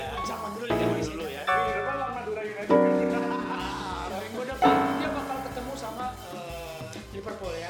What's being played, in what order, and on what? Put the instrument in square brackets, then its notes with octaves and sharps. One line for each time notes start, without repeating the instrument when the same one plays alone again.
[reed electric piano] C#6
A#2 F3 D#4 E4 G#4 A#4
[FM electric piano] C#5 F#5 D6 E6 A6
[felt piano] F#3 C4 D4 A#4 B5
[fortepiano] G#1 F#2 A4 F#5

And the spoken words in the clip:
timur. Zaman dulu Liga Zaman Indonesia. dulu ya Minggu depan lawan Madura United gitu. Ah, minggu depan dia bakal ketemu sama eh, Liverpool ya.